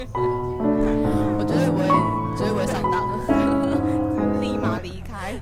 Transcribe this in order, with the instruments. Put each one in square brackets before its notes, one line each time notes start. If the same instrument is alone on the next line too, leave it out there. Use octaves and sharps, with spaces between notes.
[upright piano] B2 B5
A3 D4
G#2
E3 B3 D4
C#6
A2 B5
G#3 B3
B2 B5
G#3 C#4 E4
G#2
G#3 B3
A2